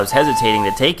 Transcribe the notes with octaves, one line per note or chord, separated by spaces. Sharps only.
A5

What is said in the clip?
was hesitating to take